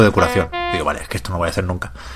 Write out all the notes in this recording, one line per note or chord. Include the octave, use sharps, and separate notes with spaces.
B3
F4